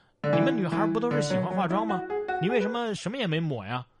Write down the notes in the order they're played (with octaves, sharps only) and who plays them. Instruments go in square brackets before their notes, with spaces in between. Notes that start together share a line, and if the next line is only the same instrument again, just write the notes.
[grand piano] D3
E3
E3
D3
F#3
F#3
E4
F#4
G#4
F#4
G#4
B4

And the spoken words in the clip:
：“你们女孩不都是喜欢化妆吗？你为什么什么也没抹呀？